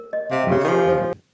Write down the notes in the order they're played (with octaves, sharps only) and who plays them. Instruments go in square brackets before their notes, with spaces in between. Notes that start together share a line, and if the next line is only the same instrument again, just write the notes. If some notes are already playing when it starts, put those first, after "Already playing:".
Already playing: [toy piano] A#4
D#5
[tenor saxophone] C3 [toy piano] F5
[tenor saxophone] C#3 [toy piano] G4
[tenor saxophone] D#3
[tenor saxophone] F3 [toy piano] G#5
[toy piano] C5